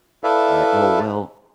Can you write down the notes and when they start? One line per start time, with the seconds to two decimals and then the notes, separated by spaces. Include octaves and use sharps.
0.24 E4 A4 B4 D5 E5 F5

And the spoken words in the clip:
right? Oh, well,